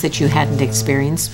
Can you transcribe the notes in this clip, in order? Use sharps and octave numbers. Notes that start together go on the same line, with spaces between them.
A2